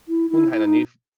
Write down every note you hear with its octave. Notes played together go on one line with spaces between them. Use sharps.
E4
E4
E4
D#4